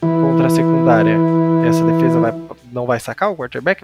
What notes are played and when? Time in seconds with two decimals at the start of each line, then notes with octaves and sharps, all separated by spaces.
0.02 E3 E4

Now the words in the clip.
contra a secundária, essa defesa vai, não vai sacar o quarterback?